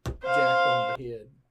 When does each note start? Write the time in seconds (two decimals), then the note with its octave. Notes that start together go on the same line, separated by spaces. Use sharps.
0.23 C5 F5